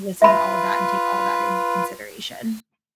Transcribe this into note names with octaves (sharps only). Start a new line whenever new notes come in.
F4 B4 E5 B5